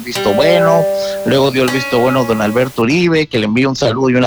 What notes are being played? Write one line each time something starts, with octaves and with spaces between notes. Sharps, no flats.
G3
C#4